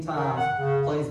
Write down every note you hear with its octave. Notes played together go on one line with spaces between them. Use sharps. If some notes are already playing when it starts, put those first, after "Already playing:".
D#3
F#5
C#3